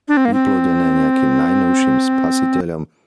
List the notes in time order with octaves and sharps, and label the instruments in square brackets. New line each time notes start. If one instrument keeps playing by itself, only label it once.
[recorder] D4
C4
A#3
C4